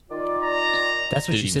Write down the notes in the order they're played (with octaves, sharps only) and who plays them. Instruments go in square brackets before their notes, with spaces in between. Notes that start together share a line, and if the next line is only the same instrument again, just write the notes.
[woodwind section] D#3 F4 D5
[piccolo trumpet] A#5